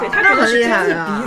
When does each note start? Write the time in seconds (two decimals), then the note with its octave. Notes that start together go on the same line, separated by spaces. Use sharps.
0.13 G#6
0.23 C7
0.34 E6
0.44 G#6
0.55 A#6